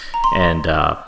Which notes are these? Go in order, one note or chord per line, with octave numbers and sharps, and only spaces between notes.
A#5
C6